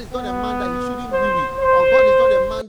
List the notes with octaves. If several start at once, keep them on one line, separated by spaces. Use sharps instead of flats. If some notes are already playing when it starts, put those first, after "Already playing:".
B3
C5
C5